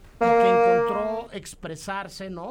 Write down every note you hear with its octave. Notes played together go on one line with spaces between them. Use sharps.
A#3